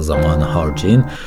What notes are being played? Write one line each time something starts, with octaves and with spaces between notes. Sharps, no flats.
D#2 D3 F3 C5